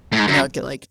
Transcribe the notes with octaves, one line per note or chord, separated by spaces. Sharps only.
A2
G#2
F#2